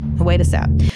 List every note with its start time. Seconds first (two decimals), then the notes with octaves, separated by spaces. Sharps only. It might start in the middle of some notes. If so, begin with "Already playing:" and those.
Already playing: D2
0.09 E1
0.33 D2
0.56 E1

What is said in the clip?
Wait us out.